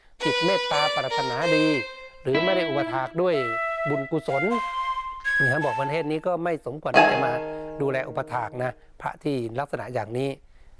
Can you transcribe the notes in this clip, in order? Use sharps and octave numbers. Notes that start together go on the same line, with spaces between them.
B4
D5
A#4
C5
E4
E5
F5
C6
G#6
A5
D#3 G#4 G#5 A5